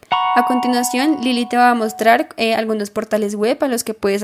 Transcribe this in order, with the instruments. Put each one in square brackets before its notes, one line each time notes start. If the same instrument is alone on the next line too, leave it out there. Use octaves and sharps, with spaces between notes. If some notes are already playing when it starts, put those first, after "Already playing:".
[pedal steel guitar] F#5 A#5 B5 C#6